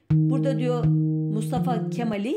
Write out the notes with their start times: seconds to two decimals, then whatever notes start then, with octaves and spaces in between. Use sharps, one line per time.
0.10 D#3
0.83 D#3
1.57 F3